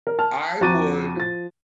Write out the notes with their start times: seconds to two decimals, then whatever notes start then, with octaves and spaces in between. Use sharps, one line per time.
0.07 A#4
0.19 A5 F6
0.61 F2 F#4 A#5 D6 A6 D#7
1.16 F3 A6